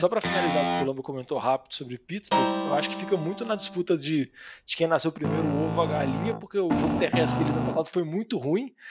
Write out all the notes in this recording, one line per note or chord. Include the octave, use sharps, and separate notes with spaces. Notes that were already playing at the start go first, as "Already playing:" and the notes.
F2
G3 G#3 E4 C5 A#5
A1
F#1 E2 A#3 D4
D2 B2 B3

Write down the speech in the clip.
só para finalizar o que o Colombo comentou rápido sobre Pittsburgh, eu acho que fica muito na disputa de, de quem nasceu primeiro, o ovo ou a galinha, porque o jogo terrestre deles ano passado foi muito ruim,